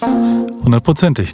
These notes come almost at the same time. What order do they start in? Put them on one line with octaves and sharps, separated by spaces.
A#3 C4 F4